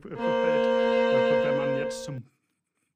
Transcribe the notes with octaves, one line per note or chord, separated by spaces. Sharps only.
A#3 C5